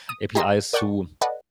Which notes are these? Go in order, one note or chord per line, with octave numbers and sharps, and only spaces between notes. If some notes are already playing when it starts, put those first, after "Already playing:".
D#6
G4 G#4 D#5 A#5 C6 E6
A#4 D5 F#5 G5 A5 C#6
A4 B4 D5 D#5 F#5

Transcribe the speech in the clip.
APIs zu